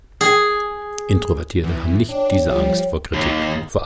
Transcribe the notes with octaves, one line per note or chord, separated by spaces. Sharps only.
G#4
E2 E3
D4 C#5 G5
F3 G3
D#2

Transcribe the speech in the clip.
Introvertierte haben nicht diese Angst vor Kritik, vor